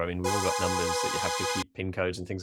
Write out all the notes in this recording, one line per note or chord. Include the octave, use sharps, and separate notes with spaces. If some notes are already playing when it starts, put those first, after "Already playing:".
B4 G#5 C6 D#6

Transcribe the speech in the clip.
I mean, we've all got numbers that you have to keep pin codes and things